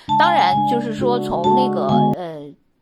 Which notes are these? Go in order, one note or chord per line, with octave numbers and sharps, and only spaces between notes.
C#3 G#3 D4 A5
G#5
G#5
C#3 G#3 D4
C#3 G#3 D4 F#4 A4
C#3 G#3 D4 F#4 A4 A5
D3 G#3 B3 F#4 G#5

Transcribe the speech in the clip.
当然就是说从那个呃。